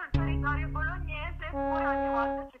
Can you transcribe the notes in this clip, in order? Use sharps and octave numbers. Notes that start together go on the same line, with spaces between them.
D1 C#2 C#3
C#4